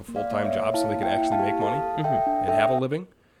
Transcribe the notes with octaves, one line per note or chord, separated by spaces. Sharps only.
A#3
D5 F5
A#3
C#5 E5
A#3
E4 F5 A5
A#3
E5 G5
E4
F5 A5
G4
A4 F5 A5
A4
A4 E5 G5
D4
A4 E5 G5